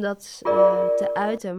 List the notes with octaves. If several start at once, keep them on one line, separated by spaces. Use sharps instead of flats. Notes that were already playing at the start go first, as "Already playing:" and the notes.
F4 G#4 A#4 D5